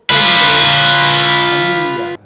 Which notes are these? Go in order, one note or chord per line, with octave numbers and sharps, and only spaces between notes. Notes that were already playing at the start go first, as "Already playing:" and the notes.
F4 B4